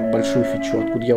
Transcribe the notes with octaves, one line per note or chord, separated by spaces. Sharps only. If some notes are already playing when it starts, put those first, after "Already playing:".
Already playing: C#5 E5
C#4
C#4
E4